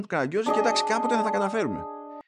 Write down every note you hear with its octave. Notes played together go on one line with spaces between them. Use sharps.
D4 G#4 D#5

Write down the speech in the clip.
του Καραγκιόζη και εντάξει κάποτε θα τα καταφέρουμε.